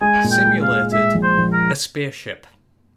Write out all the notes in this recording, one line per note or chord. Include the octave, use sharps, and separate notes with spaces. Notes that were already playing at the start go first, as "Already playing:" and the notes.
G#3 G#5
A#2
G5
G#3
F5
G#3
G#3 E5
A#1
C5
A#1
A#4